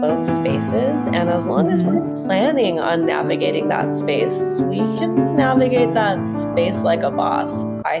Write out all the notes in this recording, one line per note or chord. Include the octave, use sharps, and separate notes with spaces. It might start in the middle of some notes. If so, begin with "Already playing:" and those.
Already playing: B3
E3
E3
A2
A2
B3
A2
E3
F#3
E4
D3
D3
B3
E4
E4
E4
F#4
D3
G3
G3
D3
G3
F#4
F#4
C#3
A3
A3
C#3
C#3
C#3
E3
E3
A2
D4
A2
A2
G3
D4
D4
A2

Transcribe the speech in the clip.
both spaces. And as long mm-hmm. as we're planning on navigating that space, we can navigate that space like a boss, I